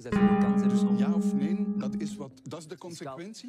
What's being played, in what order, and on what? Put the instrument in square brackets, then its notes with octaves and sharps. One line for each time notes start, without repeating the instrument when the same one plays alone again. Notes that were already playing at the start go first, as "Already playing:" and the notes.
[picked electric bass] G3 G#3